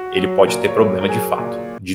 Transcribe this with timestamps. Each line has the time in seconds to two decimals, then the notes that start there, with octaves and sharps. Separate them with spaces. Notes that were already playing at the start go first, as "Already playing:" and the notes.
Already playing: F#4
0.18 F#3
0.48 A#2 A#4
0.68 C#5
0.78 F#3
1.01 A#4
1.08 F#3 G#4
1.38 A#2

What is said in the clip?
ele pode ter problema de fato, de